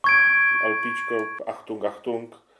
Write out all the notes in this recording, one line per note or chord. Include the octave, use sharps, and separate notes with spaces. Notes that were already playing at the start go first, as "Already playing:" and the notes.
C#6 G#6 D7